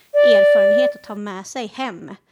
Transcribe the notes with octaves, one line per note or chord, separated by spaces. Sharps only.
D5